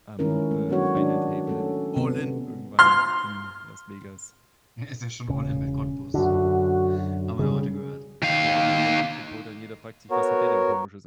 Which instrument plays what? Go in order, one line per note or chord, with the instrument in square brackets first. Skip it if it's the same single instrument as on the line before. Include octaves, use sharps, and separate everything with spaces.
[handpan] D#3 G#3 C#4 E4 A#4
A3
F#3 B3 C#4 D4 F#4 C#5
D#3 D4
A3 C#4 A4
C3 B3
[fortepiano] C6 F6
[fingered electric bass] E1 C#3
[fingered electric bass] F#2 D3 [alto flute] F#4
[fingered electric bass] C#3 G3 C#4 [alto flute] G#4
[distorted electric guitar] D#3 F5
[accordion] B3 F#4 A#4 C#5